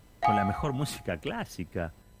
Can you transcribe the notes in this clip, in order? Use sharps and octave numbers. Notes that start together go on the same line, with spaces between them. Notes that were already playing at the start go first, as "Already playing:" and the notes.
F5 F#5 G#5 D#6